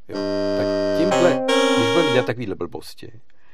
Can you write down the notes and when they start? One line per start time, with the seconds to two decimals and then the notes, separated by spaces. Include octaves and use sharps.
0.14 G2 D#5
1.11 C3 C4 C#4
1.48 C#4 A#4